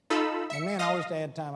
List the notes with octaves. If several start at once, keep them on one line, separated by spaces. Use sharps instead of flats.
D#4 F4 A4 B5 E6
E5 C#7
D#5 F5 D#6 A#6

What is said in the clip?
And man, I wish I had time.